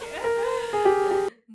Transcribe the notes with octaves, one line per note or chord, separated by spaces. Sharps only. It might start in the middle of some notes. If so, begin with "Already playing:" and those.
Already playing: A#4
A#4
G#4
G4
G4